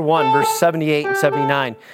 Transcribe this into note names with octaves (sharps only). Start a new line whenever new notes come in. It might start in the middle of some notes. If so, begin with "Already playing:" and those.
A4
G4
A4